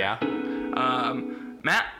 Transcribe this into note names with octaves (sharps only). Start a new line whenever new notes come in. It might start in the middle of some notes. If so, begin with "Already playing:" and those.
B3 C#4 D#4 G#4 A4 B4